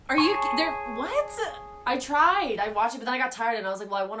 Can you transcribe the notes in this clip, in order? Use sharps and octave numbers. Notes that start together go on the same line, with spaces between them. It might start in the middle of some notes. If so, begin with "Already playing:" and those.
G#4 C#5 G#5 A5 C#6